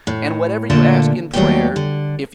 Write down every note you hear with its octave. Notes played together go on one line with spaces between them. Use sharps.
A2
A#2 D3 A3 A#3 A4 A5
D#2 F#3 G3 A3 B3 G5
D3